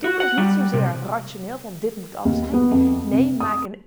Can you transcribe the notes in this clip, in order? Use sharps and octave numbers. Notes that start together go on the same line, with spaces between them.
F#4
F#5
G3
C3
D#2
B3
F2
C3
D#6